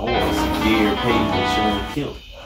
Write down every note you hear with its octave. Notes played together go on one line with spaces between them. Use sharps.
C4
E1 D#2 C#3 B3
D#4
D4
C4
C4
B3
G2 E3 A3 C#4 D4
B3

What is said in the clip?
I want to see Gary Payton and Shawn Kemp.